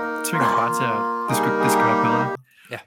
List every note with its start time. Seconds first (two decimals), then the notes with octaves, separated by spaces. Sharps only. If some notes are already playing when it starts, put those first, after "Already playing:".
Already playing: A#3 D#4 A#4
0.33 A#3 F4
1.28 G3 A#3 D#4 G#4
1.44 A#4
1.60 G#4
1.76 G4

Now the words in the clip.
tvinger bare til, at det skal, det skal være bedre.